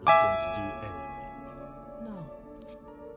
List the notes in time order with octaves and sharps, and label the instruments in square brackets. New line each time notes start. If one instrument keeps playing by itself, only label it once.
[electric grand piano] E5 G#5 D6